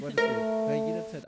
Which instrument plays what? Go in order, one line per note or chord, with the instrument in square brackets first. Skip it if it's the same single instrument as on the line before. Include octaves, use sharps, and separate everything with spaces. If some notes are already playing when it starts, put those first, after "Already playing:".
[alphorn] A3 [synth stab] A#4